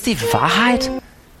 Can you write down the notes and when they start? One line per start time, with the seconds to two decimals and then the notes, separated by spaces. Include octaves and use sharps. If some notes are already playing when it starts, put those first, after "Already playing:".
0.21 A#4
0.67 C4 F#4 C5